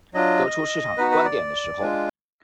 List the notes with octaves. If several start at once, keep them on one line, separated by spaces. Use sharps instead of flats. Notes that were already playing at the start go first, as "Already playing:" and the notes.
F#3 D4 F4 D#5
B3 D#4 F#4 B4
B4
D5
G#3 D4 F4